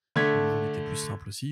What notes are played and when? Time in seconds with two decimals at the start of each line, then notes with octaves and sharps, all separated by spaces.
0.16 D3 A3 G#6 B6